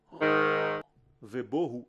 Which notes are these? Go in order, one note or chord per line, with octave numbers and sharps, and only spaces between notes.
G#2 D#3